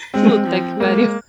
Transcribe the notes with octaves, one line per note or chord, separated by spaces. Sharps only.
G#3 C4
F3
G#3 A#3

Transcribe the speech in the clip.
Puta que pariu